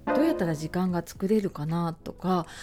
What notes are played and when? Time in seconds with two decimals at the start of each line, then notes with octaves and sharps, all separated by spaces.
0.07 A3 D4 F4 B4 C5 D#5